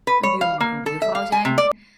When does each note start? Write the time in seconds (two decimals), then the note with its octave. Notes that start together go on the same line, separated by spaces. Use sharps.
0.07 B4
0.23 C#5
0.41 F5
0.60 A#3
0.86 A4
1.02 E5
1.15 F5
1.32 G#5
1.45 C3
1.58 D5